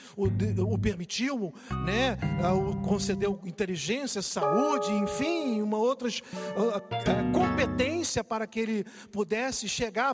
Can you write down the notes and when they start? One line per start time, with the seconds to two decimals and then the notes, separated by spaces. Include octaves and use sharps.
0.24 F#1 G#2 F#3 A#3
1.71 C2 F#4 D#6
2.22 G#1 C#2 D#3 G3 F5
4.41 G#4 D5 G#5 D6 D#6
6.33 F#3 A4 D5
6.91 A#2 A#3 F5
7.06 D2 B2 F#3
7.40 G2 C#4 D#4 A4 A6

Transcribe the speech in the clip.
o, o permitiu, né, o concedeu inteligência, saúde, enfim, uma outra uh, competência para que ele pudesse chegar à